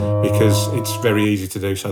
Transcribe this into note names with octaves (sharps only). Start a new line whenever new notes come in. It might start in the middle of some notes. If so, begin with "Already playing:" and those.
Already playing: G#2
E4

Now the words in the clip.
because it's very easy to do so.